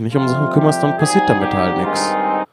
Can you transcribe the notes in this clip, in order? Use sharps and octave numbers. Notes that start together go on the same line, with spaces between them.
F2 C3 G3 F4
G4
G#1 G#2 G3 G#4
G4
G2 D#3 G#3 C4 D#4 F4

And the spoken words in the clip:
nicht um Sachen kümmerst, dann passiert damit halt nichts.